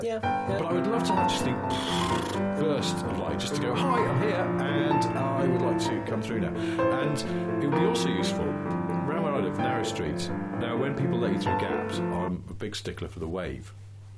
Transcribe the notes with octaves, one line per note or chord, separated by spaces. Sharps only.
G1 G5
G1
C3
F2
A#5
G1 A5
G1
C3 A5
F2
C6
G1 A#5
G3
D3
F2
G1
G3
D3
F2
C6
A#1 A#5
A#1
F3
A2
A#1 A5
A#1
F3
A2
A1 A#5
A3
F3
A2
A1 C5
A3
F3
A2
F2 A#4
F2
G3
D3
F2
F2
G3
D3
A1 G5
A3
F3
G2
A1
A3
F3
G2
G1 A5
A3
F3